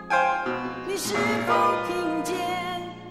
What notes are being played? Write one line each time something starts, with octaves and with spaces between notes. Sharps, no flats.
C5 F5 G5 G#5
B2
G#1 A#2
F4 A#4 B4 D#5